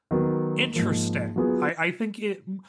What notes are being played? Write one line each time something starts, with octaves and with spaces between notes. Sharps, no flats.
D#3 F#3 B3
G#2 F3 A#3
F#3 B3 F4 G#4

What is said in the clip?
interesting. I, I think it